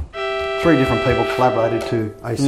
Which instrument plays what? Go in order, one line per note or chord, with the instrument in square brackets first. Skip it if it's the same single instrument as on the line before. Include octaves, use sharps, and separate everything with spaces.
[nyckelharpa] G4 E5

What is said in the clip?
three different people collaborated to a Mm.